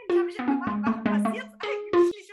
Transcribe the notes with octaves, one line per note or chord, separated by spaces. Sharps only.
F4
B3
C#4
G#3
A3
G#3
A3
G#4
F4